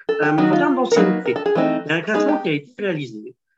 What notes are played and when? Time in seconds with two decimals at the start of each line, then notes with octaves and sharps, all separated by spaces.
0.09 A4
0.22 G4
0.38 D#3 F#3 B3 D#4 F#4
0.53 F4
0.92 A#4
0.96 F#3 A#3 D#4 B4
1.25 A#4
1.36 A4
1.46 G#4
1.55 E3 A3 C4 D#4
2.14 G#3 B3 D#4 G#4
2.29 G4